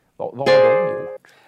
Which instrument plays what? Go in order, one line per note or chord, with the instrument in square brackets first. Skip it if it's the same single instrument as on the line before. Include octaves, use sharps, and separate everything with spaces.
[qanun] G#4 C5 D5 G#5